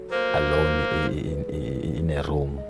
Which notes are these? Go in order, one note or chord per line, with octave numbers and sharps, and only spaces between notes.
A#3 C5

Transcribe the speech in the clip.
alone in, in, in a room.